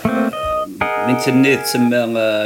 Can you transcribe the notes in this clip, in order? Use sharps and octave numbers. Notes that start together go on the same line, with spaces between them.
A3 A#3 C4
D#5
G#4 A#4 D#5 F#5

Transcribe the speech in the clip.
من تنيت تسمى